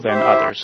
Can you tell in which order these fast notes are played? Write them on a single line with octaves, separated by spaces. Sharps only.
G4 C5 E5 E4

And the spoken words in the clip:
than others.